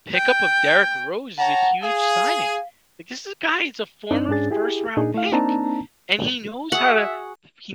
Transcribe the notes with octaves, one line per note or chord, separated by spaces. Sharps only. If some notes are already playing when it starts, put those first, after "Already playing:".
G5
C#5 F#5 G5 A5 A#5
G#4 F5
G2 C4 D4 D#4
G#2 C#4 D4 G#4 A6
E4 G4 G#4
A#2 D4 D#4 G#4
A3 E4 F5
A#3 C4 D4 D#4 A5 A#5
F#4 G#4 E5 F#5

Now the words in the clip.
pickup of Derrick Rose is a huge signing. Like this is a guy, it's a former first round pick. And he knows how to he